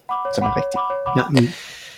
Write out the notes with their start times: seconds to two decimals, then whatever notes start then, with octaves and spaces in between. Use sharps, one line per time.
0.09 F#5 B5 D6
0.25 C#5
0.41 F#5 B5 D6
0.57 C#5
0.74 F#5 B5 D6
0.90 C#5
1.06 F#5 B5 D6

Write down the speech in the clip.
som er rigtigt. Ja, men